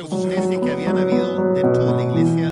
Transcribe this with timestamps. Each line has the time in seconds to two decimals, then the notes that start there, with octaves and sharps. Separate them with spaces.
0.12 F#3
0.37 F#3
0.62 B3
0.87 F#3
1.12 B3
1.38 F#3
1.63 B2
1.88 B3
2.14 E3